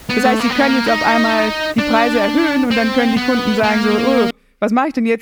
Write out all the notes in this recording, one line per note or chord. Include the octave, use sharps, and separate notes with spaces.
B3
A3
A#3
B3
A#3
D#4
D4
C4
B3
A#3